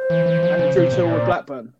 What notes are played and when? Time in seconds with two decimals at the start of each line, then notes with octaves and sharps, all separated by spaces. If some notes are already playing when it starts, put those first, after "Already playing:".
Already playing: C5
0.10 E3
0.26 E3
0.43 F3
0.59 C#3
0.76 C3
0.92 A#2
1.08 D5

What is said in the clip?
And then drew two 0 with Blackburn.